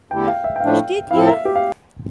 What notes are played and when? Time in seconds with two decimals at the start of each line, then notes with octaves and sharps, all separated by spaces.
0.10 E2 D3 A3 E4 G4 G5
0.27 F5
0.44 E5
0.56 G5
0.60 A2 F3 A3 D4 F5
1.11 A2 F3 C4 E4 F5
1.28 E5
1.45 G4
1.55 F5